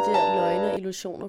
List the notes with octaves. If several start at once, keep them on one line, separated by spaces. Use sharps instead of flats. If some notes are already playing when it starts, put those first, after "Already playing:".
Already playing: G2 A#5
A5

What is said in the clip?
der løgne og illusioner